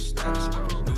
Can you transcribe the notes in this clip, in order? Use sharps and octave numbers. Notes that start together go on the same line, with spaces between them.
G2 E3
F#2 A#2